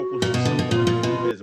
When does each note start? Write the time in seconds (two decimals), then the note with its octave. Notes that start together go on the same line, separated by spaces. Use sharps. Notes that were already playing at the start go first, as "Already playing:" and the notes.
Already playing: F#4
0.22 A#2
0.34 B2
0.45 D3
0.59 B2
0.71 A#2 F4
0.87 A#2
1.03 B2